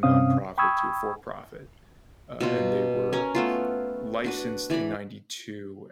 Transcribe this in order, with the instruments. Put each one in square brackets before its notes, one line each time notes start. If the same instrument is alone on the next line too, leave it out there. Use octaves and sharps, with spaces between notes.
[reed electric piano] G2 C3 C4 C#4 F5 D#6
G5 B5 C#6 D#6 E6 G#6
[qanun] B2 A#3 F4
C#4 A#4
A3 B3 F4
D4 F#4 B4
E3 D5 A#5 B5